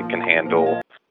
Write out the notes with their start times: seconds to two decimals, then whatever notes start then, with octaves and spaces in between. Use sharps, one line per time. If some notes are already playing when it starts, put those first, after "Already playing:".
Already playing: A#2 F3 A#3
0.16 A5
0.46 A#2 F3 A#3 C5
0.57 F5
0.66 D#5